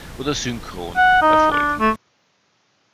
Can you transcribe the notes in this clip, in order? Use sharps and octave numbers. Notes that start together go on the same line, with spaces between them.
F#5
D#4
D4
A3